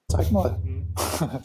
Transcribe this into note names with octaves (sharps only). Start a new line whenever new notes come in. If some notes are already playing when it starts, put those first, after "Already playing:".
E2 G2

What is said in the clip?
Zeig mal. Mhm.